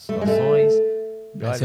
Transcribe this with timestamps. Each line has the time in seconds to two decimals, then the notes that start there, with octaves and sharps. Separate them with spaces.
0.09 A3
0.21 G#3
0.27 A3